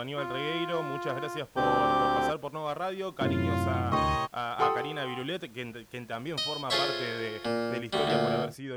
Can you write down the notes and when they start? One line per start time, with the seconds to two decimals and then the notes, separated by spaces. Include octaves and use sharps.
0.17 F4
1.57 D2 D3 C4 G4 D6 G6
3.21 F#2 A2 C3 F4
3.92 D2 A#4 C#5 D#5 G5 C6 C#6
4.59 G4 A4 F#5 G5 C6 D#6
6.38 D#5
6.70 F4 G#4 A4 C5 C#5 E5
7.45 A#2
7.93 D2 G3
8.07 D2 A#2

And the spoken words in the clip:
Aníbal Regueiro. Muchas gracias por, por pasar por Nueva Radio. Cariños a, a, Karina Virulet, quien, quien, también forma parte de, de, la historia por haber sido